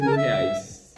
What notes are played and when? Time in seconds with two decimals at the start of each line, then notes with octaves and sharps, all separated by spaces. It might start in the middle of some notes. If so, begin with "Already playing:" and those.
0.02 G#5
0.07 A#4
0.12 A5
0.17 E5